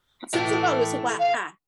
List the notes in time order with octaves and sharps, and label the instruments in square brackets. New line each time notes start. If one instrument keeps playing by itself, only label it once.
[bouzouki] A2 E3 A3
[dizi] F5